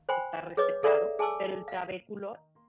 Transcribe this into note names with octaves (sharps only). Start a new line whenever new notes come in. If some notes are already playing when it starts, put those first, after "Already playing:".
C5 G5 G#5 B5 C6
G#4 B4 C#5 D#5 D6
G#4 A4 D5 E5 F#5 A#5
G#4 G#5 A5 C6 D6 E6
F5